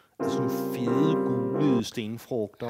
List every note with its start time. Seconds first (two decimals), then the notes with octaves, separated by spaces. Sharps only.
0.19 C#3 G3 C4 F4 A#4
0.87 C#3 G3 C4 F4 A#4
1.53 C#3 G3 C4 F4 A#4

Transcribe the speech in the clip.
altså nogle fede, gule stenfrugter.